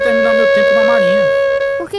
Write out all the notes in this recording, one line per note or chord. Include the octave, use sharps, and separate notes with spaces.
C#5
C#5